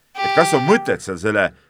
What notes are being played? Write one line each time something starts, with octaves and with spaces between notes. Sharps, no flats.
G4